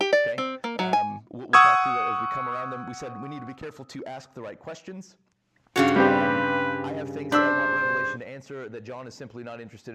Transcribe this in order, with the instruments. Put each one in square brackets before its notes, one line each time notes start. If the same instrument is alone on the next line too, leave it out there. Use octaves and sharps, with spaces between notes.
[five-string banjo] G4
D5
C4
A#3
F#3
G#5
[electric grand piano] F#5 C#6 D#6 E6 G#6
[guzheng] G2 C#3 C#5 [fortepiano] F#4
[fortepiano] G3 C4 G4 [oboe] B4
[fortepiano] D4 E6 [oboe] C5 [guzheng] B5